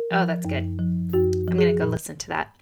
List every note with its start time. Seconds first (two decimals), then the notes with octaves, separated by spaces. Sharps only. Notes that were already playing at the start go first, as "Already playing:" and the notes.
Already playing: A#4
0.11 F3
0.45 F#2
0.79 F3
1.13 F#2 F#4
1.48 F3
1.58 G#4
1.82 A#2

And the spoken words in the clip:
Oh, that's good. I'm going to go listen to that.